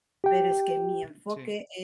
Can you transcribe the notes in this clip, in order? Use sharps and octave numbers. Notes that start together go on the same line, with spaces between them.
G4 G5